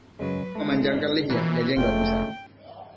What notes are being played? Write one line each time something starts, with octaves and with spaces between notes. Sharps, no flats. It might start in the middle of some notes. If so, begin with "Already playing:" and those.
F#2 C#3 F#3 G#3 B4
G#3 A3
B2 E3 F3 A#4 B4
F1 G#3 A3 C#4 F4 G5